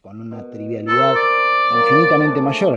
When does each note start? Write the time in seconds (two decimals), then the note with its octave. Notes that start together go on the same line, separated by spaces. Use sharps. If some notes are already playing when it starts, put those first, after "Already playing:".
0.31 B2
0.88 C4 A4 A#4
1.16 D5
1.70 F#3 A#3 C4
2.24 A3 D4 G#4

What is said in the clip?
con una trivialidad infinitamente mayor a